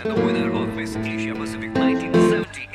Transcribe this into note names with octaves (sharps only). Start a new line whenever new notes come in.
A3
A2 F#3 A#3
A2
A2
A2
F2 A3 C4
D#3 F3 A3